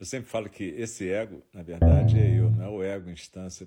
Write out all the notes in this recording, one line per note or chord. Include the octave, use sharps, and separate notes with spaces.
E2
C#3
A2